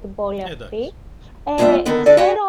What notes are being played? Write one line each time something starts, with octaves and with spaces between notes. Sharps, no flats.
D2 G#2 G3 B3 F4 E5
D3 D#3 B3 D#4 A4 A#4
D3 E3 G#3 A4 D5
F#4 G4 B4 G#5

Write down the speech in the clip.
την πόλη αυτή. Ε, ξέρω